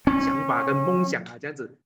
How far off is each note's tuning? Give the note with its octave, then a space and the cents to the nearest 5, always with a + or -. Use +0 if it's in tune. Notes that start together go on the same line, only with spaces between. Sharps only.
C#4 -30